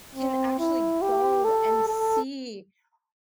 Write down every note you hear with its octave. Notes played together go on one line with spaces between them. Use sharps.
C4
E4
G4
A4
A4